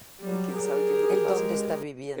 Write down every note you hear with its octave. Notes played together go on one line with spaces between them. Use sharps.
F#3 G3
G4 G#4 A#4
G#3